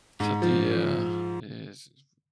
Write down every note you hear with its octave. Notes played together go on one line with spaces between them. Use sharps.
G#2
F3